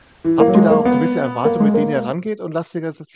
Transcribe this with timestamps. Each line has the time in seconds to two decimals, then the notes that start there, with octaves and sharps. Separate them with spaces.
0.25 E3
0.40 A#3
0.48 F#3
0.55 G#3
0.70 A#3
0.85 B3
1.45 A#3
1.60 G#3
1.74 A#3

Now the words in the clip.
Habt ihr da auch gewisse Erwartungen, mit denen ihr rangeht und lasst ihr das jetzt